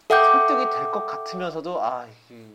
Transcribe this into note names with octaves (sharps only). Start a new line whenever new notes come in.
A4 E5 F#5 G5 D6 G6